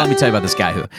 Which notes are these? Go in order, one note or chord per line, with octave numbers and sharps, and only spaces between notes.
G4
F#4
D5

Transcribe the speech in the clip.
let me tell you about this guy who,